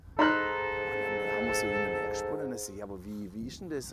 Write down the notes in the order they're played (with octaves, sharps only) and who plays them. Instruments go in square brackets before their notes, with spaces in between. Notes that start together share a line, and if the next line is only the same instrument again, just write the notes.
[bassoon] G#2 [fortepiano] D#4 [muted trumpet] A4 [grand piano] B5 C6 F#6